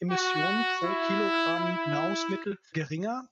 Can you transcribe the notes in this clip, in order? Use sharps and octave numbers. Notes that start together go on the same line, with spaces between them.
F#4
E4
E4